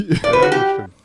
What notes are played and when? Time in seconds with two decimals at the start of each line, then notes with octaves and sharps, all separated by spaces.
0.24 D5
0.33 B4
0.42 F#4
0.52 G4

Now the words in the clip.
Ist, ja, gut, stimmt.